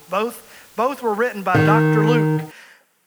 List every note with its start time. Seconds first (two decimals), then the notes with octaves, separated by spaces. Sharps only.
1.54 D#3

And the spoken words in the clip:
Both, both were written by Dr. Luke.